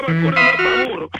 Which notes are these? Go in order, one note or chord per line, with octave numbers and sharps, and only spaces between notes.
E3
E5 F5 B5 C6 D#6
F#4 F6